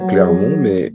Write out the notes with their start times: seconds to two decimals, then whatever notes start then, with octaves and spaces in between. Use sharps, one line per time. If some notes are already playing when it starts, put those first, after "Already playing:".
Already playing: F#3
0.15 G#4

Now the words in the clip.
Clermont, mais